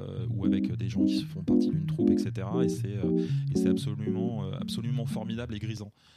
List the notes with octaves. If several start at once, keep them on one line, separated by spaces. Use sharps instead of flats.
A#2
G3 C4 D#4
A#2
G3 C4 D#4
D#3
G#3 B3 D4 F4
D#3
G#3 B3 D4 F4
A#2
F3 A#3 D#4 G4
A#2
F3 A#3 D#4 G4
C#3
F#3 A3 C#4 F#4
C#3
F#3 A3 C#4 F#4
C#3
F#3 A3
C#3
F#3 A3
E2
B2